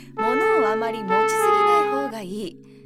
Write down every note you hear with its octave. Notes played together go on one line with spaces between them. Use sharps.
A4
A4
G#4